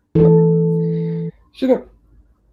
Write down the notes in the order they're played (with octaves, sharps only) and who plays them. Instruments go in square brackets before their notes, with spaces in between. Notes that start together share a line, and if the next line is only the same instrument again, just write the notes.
[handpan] E3 A4